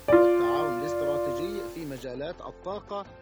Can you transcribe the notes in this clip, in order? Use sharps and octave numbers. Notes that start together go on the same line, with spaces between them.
F4 D5